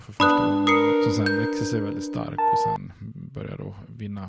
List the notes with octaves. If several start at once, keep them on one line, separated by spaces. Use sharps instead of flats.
B3 D4 B4 B5 D#6 F#6
A#4 D#6 C7 C#7
A#4 G6
A#4 A5